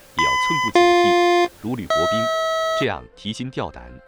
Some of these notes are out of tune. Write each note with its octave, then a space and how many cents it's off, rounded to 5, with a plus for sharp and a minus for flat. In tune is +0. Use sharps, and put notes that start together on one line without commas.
B5 +35
F4 +5
E5 -35